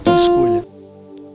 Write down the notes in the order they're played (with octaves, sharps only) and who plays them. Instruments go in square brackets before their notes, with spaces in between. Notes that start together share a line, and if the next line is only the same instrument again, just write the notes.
[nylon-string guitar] F4